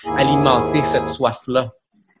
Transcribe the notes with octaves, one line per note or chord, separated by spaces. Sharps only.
D#2 G#2 A#3 E4 G#4 G#5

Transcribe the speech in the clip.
alimenter cette soif-là.